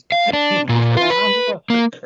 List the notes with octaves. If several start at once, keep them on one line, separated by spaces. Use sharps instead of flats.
F5
D4
A#2
F4
B4
A#3